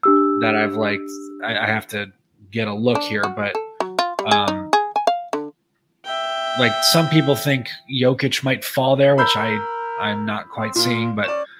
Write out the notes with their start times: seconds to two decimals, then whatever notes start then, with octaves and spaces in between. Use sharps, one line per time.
0.03 D4 G4 E6
2.95 D4
3.23 F#4
3.55 A4
3.80 F#3
3.99 F4
4.19 G3
4.31 G#4
4.48 D#4
4.73 G#4
4.96 G#5
5.07 F5
5.33 D3
6.05 E5 G5
9.18 A#4 B5 E6 G6
9.38 A#4
10.58 C4
10.76 A#2 F4
11.24 C#4 D5 E7